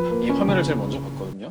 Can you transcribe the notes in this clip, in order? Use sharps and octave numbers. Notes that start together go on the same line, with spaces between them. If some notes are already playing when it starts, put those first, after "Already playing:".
Already playing: F3 B4
A#3
C#4
C#3